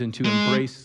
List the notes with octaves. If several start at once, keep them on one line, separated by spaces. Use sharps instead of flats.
G#3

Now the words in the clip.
and to embrace